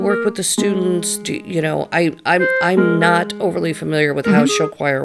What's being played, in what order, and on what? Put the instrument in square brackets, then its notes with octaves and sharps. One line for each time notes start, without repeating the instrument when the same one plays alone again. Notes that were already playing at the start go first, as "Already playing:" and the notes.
Already playing: [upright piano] A#3
[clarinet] A#4
[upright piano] G#3
[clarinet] C5
[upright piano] G#3 [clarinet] A#4
[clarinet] A#4
A#4
G#4